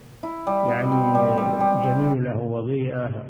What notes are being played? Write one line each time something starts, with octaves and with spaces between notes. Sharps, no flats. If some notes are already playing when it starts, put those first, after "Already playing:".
E4
G3
B2
C4
G3
G3
G3
C4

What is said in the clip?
يعني جميلة وضيئة